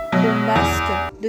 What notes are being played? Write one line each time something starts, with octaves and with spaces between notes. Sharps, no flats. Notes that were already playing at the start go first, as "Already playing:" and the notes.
Already playing: E5
B2 F#3
E2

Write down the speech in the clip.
au masque de